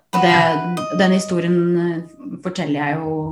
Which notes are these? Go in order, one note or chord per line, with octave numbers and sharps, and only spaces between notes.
F#4 B4 B5
D#5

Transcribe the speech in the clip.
Og det, den historien eh, forteller jeg jo